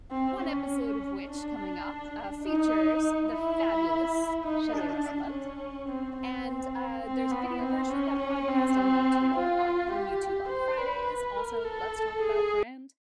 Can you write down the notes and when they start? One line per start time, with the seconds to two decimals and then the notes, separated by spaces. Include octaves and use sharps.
0.12 C4
0.41 C#4
1.27 D4
2.43 D#4
3.29 E4
4.44 D#4
4.73 D4
5.30 C#4
5.88 C4
6.18 C4
7.03 C4
7.32 B3
7.61 C4
7.90 C#4
8.19 C#4
8.48 C4
9.35 F4
9.92 G4
10.49 C5
10.78 B4
11.07 B4
11.36 A#4
11.65 A4
12.22 G#4